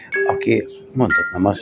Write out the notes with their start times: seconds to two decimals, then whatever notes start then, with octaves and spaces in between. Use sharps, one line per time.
0.12 G4 G#6 C#7
1.10 F6 A#6 B6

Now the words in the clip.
aki mondhatnám azt,